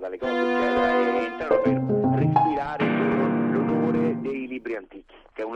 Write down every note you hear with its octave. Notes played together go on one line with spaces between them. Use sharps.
B3 F4
C5
C3
G#3
C3
D#3
G#5
A#2 D3 E3 G3 A#3